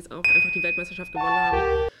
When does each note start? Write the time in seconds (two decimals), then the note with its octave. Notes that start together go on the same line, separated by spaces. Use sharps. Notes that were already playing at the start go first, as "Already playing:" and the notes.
0.24 D#7
1.16 F#5 A5 C#6
1.52 C#2 G4 A#4 G5